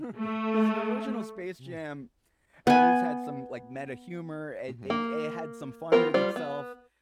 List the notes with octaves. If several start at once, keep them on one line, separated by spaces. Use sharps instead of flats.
A3
B3 G#5
A#3
B3 F4 G4 A#4 C5
G3 F4 C5
B3